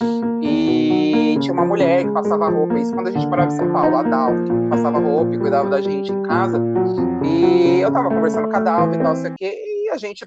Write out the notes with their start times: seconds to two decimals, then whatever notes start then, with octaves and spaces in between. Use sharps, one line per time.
0.01 A#3
0.22 A#3
0.45 E2
0.67 B2
0.90 F#3
1.13 A#3
1.36 C#3
1.58 F3
1.80 C#3
2.03 G#3
2.25 G#3
2.47 F3
2.70 A#3
2.93 A#3
3.15 D3
3.37 D3
3.61 F3
3.83 D#4
4.05 A#3
4.27 F3
4.50 A#2
4.72 A#3
4.95 F3
5.18 A#2
5.40 G3
5.62 G3
5.85 G3
6.09 G3
6.30 A#2
6.53 A#2
6.75 F#3
6.98 F2
7.21 C#3
7.42 F#3
7.65 C#3
7.88 C#3
8.10 A3
8.34 A3
8.55 A3
8.78 E3
9.00 C4